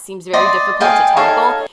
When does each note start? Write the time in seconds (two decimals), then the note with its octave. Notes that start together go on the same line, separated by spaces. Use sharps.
0.33 D5 D#5 C6
0.81 D#5 F5 G5 G#5
1.17 D#4 A4 C#5 F5